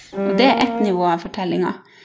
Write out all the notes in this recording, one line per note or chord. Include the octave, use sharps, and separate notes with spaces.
G3
A#3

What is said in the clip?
Og det er ett nivå av fortellinga.